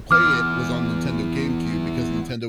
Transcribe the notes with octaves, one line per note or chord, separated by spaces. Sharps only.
E2 D6 F6